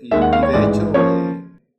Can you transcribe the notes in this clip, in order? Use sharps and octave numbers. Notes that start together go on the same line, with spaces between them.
D#2 D#3 G#3 E5
F#5
F5
C#5
A1 G#2 E3 G#3 D5
F3 A#3 C#4 C#5